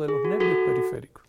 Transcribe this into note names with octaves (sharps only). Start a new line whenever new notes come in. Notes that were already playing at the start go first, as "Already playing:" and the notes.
G#4
F#4
F#4 A4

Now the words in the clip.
de los nervios periféricos.